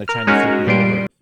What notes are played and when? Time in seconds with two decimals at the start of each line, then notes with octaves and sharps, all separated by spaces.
0.08 A#4 F6
0.27 G#3 C#4 D#4 F#4 A#4
0.67 A#2 G3 C6 D7